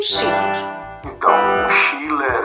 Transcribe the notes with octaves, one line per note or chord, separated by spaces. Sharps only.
G2 E3 G3 D4
G3 B3 E4 G4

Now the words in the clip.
chiller? Então, um chiller